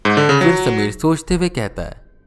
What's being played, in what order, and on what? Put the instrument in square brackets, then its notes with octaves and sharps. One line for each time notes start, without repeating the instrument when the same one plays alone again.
[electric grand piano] G#2
D3
C#3
F#3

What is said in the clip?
फिर समीर सोचते हुए कहता है